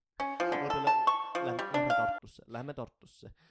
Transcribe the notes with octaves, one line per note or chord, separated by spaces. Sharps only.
C#4
F3
D3
A4
A5
C#6
F3
G3
D4
F5